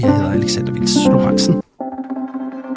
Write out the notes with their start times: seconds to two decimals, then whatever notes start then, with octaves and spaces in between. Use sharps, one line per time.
0.03 C4
0.07 C3 D4
0.32 G3 A#3 F4
0.57 C3
0.81 G3 A#3 F4
0.96 D4
1.05 G3 C4
1.29 D4 A4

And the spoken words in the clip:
Jeg hedder Alexander Vils Lorentzen.